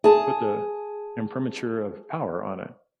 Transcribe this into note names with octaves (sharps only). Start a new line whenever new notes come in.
G#4 A5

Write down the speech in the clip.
put the imprimatur of power on it